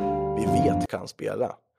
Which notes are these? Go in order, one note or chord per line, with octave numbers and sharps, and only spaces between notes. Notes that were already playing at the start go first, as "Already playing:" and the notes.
Already playing: D2 D3 G3 F5
G1 F2 D3 F#3 F5